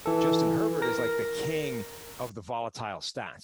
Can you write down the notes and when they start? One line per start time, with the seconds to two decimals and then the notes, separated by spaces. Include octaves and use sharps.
0.06 E3 A4
0.82 A#4 A#6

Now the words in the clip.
Justin Herbert is like the king of the volatile stats.